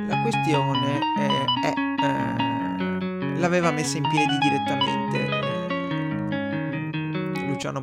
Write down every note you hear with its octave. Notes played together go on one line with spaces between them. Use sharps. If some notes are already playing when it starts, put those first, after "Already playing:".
Already playing: G#3
C#3 G#5
C#3 G#5
C#4 A#5
B2 B5
D#4
A#5
G#3
B5
B2
B5
C#4 A#5
C#4
C#4 A#5
A#2
C#4 A#5
F#2
F#3
F#3
C#3
F2
B3
C#3
D#3 A#5
G#5
C#4 F#5
G#2 G#5
C#4
B5
G#3 A#5
C#3
B4
G#3 D#5
C#5
F3
C#4 C#5
D#3
G#2
C#4
D#3
D#3
D#3
F#3
C#4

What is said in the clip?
la questione eh, è, eh, l'aveva messa in piedi direttamente eh, mm, Luciano